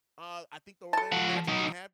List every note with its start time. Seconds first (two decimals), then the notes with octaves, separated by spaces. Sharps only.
0.93 A4 A5
1.12 F3 F#5
1.48 F#3 D#4